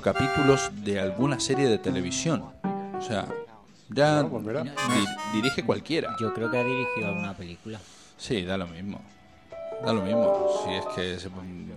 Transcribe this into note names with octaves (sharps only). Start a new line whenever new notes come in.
G4 F5 F6
D5
E4
F#4
C3
G3
F#4
A#4
G#4 C5 D5
D3 F4 C#6
F#5
D#4
F5
E6
F#4
D#4 F6
B4 D#7
F3
E5
A4
A4
D4
C4
G3
F#4
G#3
A5
D#5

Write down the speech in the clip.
capítulos de alguna serie de televisión. O sea, ya pues. No, es- dirige cualquiera. Yo creo que ha dirigido alguna película. Sí, da lo mismo. Da lo mismo. Si es que se, se